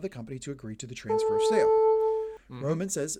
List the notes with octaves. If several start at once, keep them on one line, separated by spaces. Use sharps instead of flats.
A4